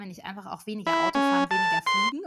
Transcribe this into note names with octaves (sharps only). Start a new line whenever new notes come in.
E4
C#4
A5
C6